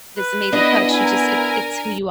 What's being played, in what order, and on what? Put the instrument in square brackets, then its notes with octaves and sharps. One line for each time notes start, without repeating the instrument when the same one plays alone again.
[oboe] B4
[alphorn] B3 [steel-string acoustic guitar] D4 [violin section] E4 D#5
[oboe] E4 [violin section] A#4 G#5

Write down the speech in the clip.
this amazing coach you just it, it's who you